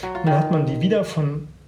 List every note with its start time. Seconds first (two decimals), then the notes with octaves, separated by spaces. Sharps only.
0.03 F#3
0.15 F4
0.27 D#3